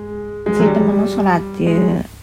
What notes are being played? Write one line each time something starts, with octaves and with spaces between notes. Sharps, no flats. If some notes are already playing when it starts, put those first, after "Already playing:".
Already playing: G#3
G#3
F#3
G3
G#3